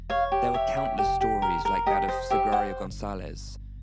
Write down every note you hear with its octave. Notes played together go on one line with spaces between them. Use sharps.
C#5 F5
G4
C#5 E5
G4
G4
G4
A#4
A#4
G4 D#5
C5 D#5
G4 E5
C5 F#5